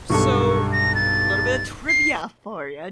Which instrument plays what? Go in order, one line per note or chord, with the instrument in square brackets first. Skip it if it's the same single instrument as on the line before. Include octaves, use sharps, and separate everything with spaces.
[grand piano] B1 G2 A4 [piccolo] C#6
[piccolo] A#6
A6
C7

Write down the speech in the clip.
So, a little bit of trivia for you.